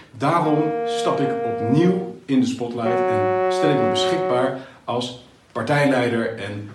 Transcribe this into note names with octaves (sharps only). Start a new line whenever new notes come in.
A#3
F#3